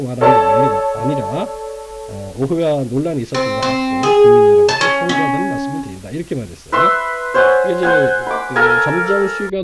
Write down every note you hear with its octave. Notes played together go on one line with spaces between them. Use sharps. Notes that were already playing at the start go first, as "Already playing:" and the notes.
A4 C#5 D5 A5 E6
C4
C4
G#4
A5
C#4
C#4
B4 E5 C6 E6
C5 C#5 F#5 G#5
C5 F#5 G#5
B5 D6
A4 A#4 F5 G#5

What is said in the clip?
말한 게 아니라, 아니라 어, 오해와 논란이 있었던 것 같고 국민 여러분께 송구하다는 말씀을 드린다. 이렇게 말했어요. 이게 이제 그 점점 수위가